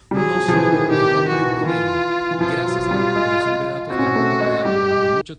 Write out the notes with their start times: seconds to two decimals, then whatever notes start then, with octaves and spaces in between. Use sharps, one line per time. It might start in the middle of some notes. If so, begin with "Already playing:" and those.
0.11 G3
0.16 F#3 G#4
0.35 F3
0.48 F3
0.54 E3
0.72 D#3
0.91 D#3 G4
1.16 D#3
1.28 E3 F#4
1.41 D#3
1.61 D#3
1.66 E3 F4
2.31 E3
2.41 F3 F4
2.66 F#3
2.91 G3
3.15 G#3
3.41 G#3
3.90 C4 F#4
3.98 C#4
4.06 C4
4.15 A3
4.40 G#3
4.65 G3 G4
4.90 G#3